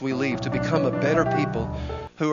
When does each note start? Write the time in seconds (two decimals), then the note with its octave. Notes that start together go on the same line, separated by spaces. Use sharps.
0.11 A2
0.32 B1
0.52 B1 D4
0.72 E3 C#4
0.93 B1 D4
1.14 B1 E4
1.26 G4
1.34 D3 F#4
1.55 E1
1.75 E1
1.89 A4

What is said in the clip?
we leave to become a better people who